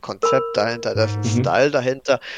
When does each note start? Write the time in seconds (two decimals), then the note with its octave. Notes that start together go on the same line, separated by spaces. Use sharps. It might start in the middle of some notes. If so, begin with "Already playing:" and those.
0.23 A#4 B5
0.95 G#2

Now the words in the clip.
Konzept dahinter, da ist ein mhm. Style dahinter